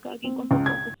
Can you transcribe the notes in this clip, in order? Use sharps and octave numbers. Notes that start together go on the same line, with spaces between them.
C4
C#2
G#6